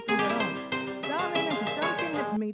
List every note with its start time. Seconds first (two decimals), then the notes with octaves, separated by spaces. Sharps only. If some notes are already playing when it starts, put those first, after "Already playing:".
Already playing: A#4
0.08 C3 G#4
0.19 G4
0.24 G3
0.30 E4
0.39 C3 C5
0.56 G3
0.72 C3 C5
0.87 G3
1.03 C#3 E5
1.18 F3 G#3 F5
1.35 C#3 E5
1.50 F3 G#3 F5
1.66 A#2 E5
1.82 F3 G#3 C#5
1.98 A#2 C5
2.13 F3 G#3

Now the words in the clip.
뿐더러 싸우면은 그 싸움 때문에 분명히